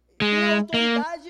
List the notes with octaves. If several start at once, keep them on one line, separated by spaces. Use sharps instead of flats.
G#3
A#3